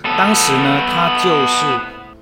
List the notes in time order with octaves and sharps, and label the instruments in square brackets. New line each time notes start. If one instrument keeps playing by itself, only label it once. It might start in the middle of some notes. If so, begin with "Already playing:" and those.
[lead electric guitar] B3 A4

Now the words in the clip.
当时呢，他就是